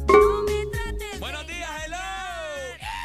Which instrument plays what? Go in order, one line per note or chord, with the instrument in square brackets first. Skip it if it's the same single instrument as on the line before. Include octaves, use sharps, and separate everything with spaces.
[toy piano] G4 G#4